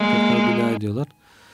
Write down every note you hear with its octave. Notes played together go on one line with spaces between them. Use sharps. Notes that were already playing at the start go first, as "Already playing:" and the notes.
Already playing: G#3 A#3